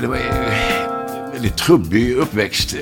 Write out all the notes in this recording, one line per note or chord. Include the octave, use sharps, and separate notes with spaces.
A#3 C4 A#4 E5 F5